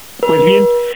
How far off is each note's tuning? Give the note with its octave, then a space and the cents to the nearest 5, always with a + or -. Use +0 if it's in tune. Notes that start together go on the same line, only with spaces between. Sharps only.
B4 -45